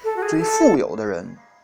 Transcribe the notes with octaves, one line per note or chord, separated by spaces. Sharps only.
A4
F#4
G#4
A4